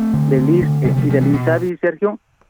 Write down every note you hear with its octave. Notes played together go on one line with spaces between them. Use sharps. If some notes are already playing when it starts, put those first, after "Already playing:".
Already playing: A3 C4
D3
D3
D3
C3 G3 B3
F3 A3
C3 F3 A3
E3 G3
B2